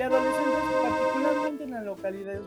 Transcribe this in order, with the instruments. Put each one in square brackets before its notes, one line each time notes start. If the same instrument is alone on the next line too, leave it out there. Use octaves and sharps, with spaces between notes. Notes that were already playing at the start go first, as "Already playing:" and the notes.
[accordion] D#4 C5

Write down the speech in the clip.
adolescentes, particularmente en las localidades